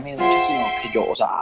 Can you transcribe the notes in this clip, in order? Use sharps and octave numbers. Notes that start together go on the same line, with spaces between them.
F4 G#4 C5 E5 F#5 G5 C6